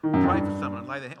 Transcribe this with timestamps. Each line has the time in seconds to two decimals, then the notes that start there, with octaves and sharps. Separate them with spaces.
0.03 D#3
0.13 F#2
0.24 F2
0.34 G2